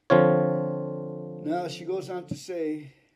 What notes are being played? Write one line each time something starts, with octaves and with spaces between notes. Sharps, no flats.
D3 F3 C4 F4 C#5